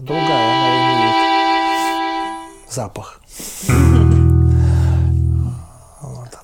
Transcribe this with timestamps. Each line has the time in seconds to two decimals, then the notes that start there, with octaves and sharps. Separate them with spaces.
0.10 E4 G4
3.69 E2 B2